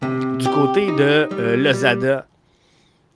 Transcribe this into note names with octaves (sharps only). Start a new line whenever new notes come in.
C3
G4
D#4
G3
G3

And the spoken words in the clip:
du côté de Lozada,